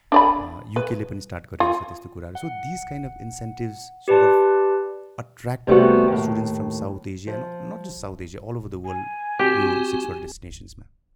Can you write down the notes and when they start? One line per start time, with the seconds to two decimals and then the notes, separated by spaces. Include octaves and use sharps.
0.12 D4 D5 B5
0.76 B4
1.60 F4
2.35 F#5
4.08 G4 B4 D5 A5 C6
5.67 C3 G3 A3 B3 F#4
6.08 D#2 A2
7.27 F3
8.84 G#5
9.39 C4 F#4 G4